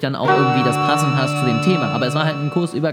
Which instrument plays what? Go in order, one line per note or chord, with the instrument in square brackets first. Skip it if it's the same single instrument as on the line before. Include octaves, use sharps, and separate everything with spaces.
[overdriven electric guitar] D3 [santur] F#4 A#4 [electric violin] D5 E6